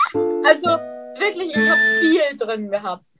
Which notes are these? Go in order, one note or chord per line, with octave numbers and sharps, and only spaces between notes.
D4 F4 A4
B3 D#5
A3 A4 A6